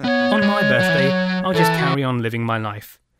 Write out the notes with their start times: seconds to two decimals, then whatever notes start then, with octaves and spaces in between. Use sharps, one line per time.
0.04 B3 C#5
0.42 G#3
0.80 F#3
0.89 E3
0.98 F#3
1.54 E3 A4
1.79 F#4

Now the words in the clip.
on my birthday, I'll just carry on living my life.